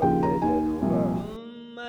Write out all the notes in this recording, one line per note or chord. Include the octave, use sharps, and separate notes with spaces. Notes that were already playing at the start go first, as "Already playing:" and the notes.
D#2 C#3 F3 G5
A#5
D#2 D#3 G#5
C2 A#2 F3